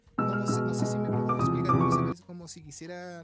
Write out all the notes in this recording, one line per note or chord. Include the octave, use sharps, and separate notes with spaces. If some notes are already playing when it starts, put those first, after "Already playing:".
B2 G#3 E6
F6
B2 G#3 E6
B2 G#3
B2 G#3
D6
E2 C3 F3 D#6
E2 C3 F3 D6
C#6
D6